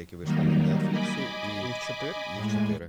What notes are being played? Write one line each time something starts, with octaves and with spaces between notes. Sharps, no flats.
D#3 F#3 G3 A#3 D#4
D#5 G#5 B5 D6
A2 G#3 G#5